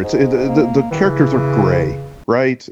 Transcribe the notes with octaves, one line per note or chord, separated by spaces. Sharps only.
G#2
A#3
D#3 E3
C#3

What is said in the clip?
It's it, the the characters are gray, right?